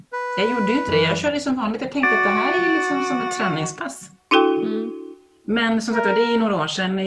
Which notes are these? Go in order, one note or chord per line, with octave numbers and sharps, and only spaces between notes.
B4
F#2 E3
F#4 D5
D4 E4 F#4 A4 G5
A#4